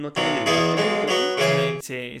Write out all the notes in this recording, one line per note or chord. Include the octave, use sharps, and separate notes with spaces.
B1 B2 F#3
E2 B2 B3 E4 G#4
B1 B2 G#3
F#3 B3 F#4
C#3 E3 C#4 G#4